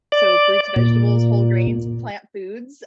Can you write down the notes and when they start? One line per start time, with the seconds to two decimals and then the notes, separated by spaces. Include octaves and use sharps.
0.12 D5
0.76 A#2